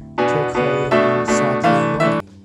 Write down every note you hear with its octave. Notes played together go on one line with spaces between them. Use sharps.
B2 B3 D4 G#5
B2 B3 D4
B2 A3 D4 E5
B2 A3 D4
E3 A3 D4 F5
E3 A3 D4 E5